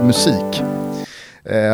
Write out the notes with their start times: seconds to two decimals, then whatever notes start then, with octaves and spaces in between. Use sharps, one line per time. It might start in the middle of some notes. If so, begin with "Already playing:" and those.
Already playing: G2 G3 D4 B4
0.15 G2 G3 D4 A4
0.54 D3 G3 B3 D4